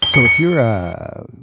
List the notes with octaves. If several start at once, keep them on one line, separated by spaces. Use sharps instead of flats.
G7
C#7
C#7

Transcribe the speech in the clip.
So if you're a